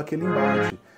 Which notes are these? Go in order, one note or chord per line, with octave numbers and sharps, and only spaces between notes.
G#2 F3 G#3 G#4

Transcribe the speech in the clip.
aquele embate.